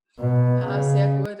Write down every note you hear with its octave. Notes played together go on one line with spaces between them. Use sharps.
B2
C#3